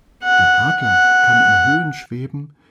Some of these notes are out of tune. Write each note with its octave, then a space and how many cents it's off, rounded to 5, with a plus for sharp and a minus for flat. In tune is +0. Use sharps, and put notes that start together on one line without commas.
F#5 -10
F#5 -5